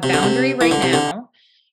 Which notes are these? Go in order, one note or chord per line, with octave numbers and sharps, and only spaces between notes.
C3
D3
C3
E3
D3
C3
D3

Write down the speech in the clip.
boundary right now